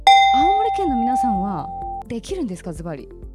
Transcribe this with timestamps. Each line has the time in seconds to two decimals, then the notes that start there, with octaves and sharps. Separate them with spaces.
0.07 G5